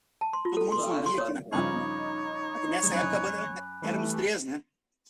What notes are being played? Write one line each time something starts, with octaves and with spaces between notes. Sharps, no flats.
A5
C6
F4
A4
C6
C#6
C6
C#5
G2 C#3 F3 D#4 C#5 B5 D6
F#2 G#5 B5 F#6
E3 G3 A3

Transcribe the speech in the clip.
Todo mundo claro, zumbi claro. aqui na capa, né? Aqui nessa época a banda éramos três, né?